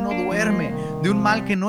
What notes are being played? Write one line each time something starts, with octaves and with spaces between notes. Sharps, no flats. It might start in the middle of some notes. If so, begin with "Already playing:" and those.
Already playing: A#3
D4
F3 G#3
A#3
C2 D#3
C2
C3 F3
G3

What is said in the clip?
no duerme, de un mal que no